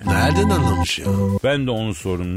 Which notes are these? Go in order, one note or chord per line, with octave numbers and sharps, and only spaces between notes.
F2 E3 C4 G5 B5
G2 G3 B4